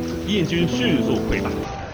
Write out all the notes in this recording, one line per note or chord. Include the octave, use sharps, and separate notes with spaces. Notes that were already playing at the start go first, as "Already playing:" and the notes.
Already playing: E2 B3
E2
G3
B2
B3
E2 A3
A3
E2 B3
G3 D4